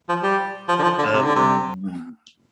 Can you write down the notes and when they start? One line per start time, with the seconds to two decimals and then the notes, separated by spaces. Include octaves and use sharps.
0.09 F3
0.23 G3
0.69 F3
0.79 D3
0.83 F3
0.98 D3
1.13 C3
1.25 D3
1.36 C3